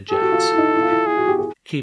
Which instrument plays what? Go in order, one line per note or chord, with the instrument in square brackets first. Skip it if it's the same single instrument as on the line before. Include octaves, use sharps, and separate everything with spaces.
[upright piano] G4 [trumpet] A4
[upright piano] F#4
F4
E4
D#4
E4
F4
E4
[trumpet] G#4
[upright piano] F#4
G4
G#4